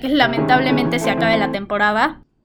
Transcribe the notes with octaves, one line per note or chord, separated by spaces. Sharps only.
C3
D#3 G#3 C#4
C3
D#3 G#3 C#4
E3
A3 C4
E3
A3 C4